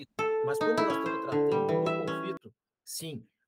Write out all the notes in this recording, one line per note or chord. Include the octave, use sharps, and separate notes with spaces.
A4
D#4
E4
C#4
C5
D3
G3
E3
E5
C#4